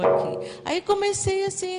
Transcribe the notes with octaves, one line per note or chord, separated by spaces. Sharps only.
C#2 F#2 A#2 G#3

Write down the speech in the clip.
aqui? Aí comecei assim